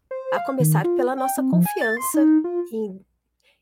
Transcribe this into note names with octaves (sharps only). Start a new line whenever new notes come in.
C5
F5
D#3
F4
G5
C4
F3
G#5
A6
C6
D#4
F4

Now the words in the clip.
A começar pela nossa confiança em,